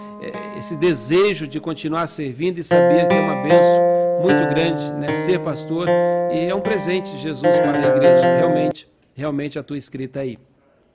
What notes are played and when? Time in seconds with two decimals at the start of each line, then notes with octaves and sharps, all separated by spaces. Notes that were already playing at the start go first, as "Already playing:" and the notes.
Already playing: G#3
0.34 G#3
2.71 F3
3.10 G3
3.50 F3
4.29 D3
5.08 D#3
5.87 F3
6.65 G3
7.44 F3
7.54 D#3
7.63 D3
7.74 D3
7.83 C3
8.04 F3
8.22 F3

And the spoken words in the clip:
é, esse desejo de continuar servindo e saber que é uma benção muito grande né, ser pastor e é um presente de Jesus para a igreja. Realmente, realmente a tua escrita aí.